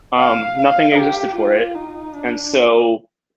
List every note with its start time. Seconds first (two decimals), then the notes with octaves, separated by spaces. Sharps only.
0.18 F5
0.58 F5
0.97 G4
1.36 F4
1.75 D#4
2.14 D4